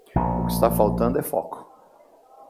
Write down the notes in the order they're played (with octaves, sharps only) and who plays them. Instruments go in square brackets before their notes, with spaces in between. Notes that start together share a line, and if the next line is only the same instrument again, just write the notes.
[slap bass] A#1 B2